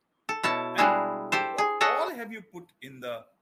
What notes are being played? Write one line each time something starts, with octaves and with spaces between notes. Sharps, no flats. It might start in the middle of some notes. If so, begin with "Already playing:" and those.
A4
B2 E4 C#5 A5
G3 G#3 D4 E4 F#4 G#4
G4 A4 C5
G#4
G#4 A4 C#5 D#5 F#5